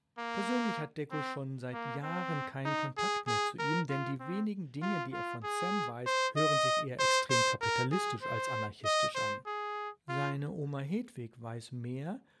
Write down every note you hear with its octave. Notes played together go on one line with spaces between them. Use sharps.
A#3
C4
A#3
C4
D#4
G#4
G#4
A#4
F4
C4
F4
F4
G#4
C5
D#5
C5
C5
A#4
G#4
C5
D#5
C5
G#4
F4